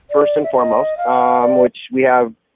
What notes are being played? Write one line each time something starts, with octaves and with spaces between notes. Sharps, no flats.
D5
E5
D#5
F5
D5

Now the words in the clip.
first and foremost, um, which we have